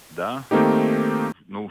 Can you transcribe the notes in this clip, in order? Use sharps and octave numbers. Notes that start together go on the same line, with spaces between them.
D#3 A3 A#3 C4 D#4 G4